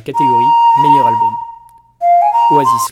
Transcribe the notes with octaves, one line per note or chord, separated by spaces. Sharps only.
A#5
F5
G#5
A#5
C6